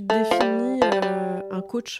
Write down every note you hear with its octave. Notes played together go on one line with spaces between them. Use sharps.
A3
F3
G3
F3
G3
G3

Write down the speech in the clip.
définis euh, un coach